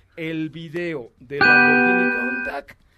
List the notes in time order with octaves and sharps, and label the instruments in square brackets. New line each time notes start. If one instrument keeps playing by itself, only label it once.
[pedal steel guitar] B3 G4 [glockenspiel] F#6 G6 D#7